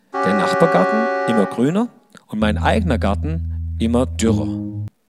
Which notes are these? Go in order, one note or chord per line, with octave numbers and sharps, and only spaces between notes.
C#4 F#4 G4
E2
G#2